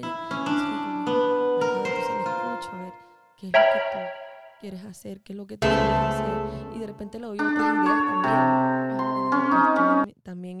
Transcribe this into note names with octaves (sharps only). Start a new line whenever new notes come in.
E4
C#4
D4
B3
A#4
C5
F4
C#5 E5 G5 A#5 B5 F6
C#2 C#3 A3 B3 A4 C5
D4
A4
C#5
C3
C6
C#4
D#4
C#4